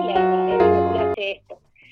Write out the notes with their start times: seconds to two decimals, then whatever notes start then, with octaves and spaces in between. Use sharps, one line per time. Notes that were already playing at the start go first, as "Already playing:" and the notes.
Already playing: F#3 F4
0.15 F#3 F#4
0.51 A#4
0.60 F#2 F4 G#4
0.98 G#4